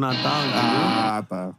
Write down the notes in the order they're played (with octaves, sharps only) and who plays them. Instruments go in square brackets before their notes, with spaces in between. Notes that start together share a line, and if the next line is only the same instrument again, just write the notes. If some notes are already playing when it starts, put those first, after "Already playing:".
[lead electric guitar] C2 D#4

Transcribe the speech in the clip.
Natal, entendeu? Ah, tá.